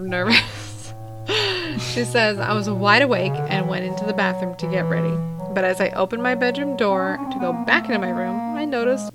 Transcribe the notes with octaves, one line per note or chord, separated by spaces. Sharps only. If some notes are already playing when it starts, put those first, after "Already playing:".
A2
A#2
A2
G#2
G#2
A2
B2
A#2
B2
A#2
B2
C#3
D3
D#3
E3
F#3
E3
F#3
F#3
C4
C#4
D4
C#4
C4
B3
A#3
A#3
A3
A#3
A#3
G#3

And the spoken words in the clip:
nervous. she says, I was wide awake and went into the bathroom to get ready. But as I opened my bedroom door to go back into my room, I noticed